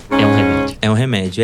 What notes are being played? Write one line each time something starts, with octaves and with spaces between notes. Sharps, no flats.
G#2 C#4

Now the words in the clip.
É um remédio. É um remédio,